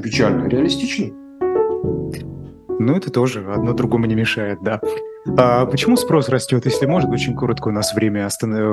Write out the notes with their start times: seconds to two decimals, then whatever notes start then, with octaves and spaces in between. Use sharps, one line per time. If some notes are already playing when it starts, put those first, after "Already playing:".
0.13 C#2 C#3 E3 C#4
0.27 B3
0.41 C#4
0.56 C#4
1.41 F#4
1.55 A4
1.69 F#4
1.84 F#1 E2 C#3 F#3 A4
2.69 F#4
3.54 C#2 B2 A3 E4
4.83 A4
5.25 C#2 C#3 F#3
5.68 B4
5.82 A4
5.96 B4
6.11 C#5
6.66 A4
6.74 B4
6.81 C#5
6.89 E5
6.96 C#2 C#3 F#3 F#5
7.82 E5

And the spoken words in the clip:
печально? Реалистично? Ну, это тоже одно другому не мешает, да. А почему спрос растет? Если может, очень коротко, у нас время, остан...